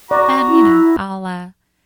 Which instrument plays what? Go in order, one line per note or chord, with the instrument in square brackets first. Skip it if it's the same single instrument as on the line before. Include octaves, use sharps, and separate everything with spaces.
[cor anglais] F#4 [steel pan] D5 [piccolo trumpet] A#5
[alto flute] E4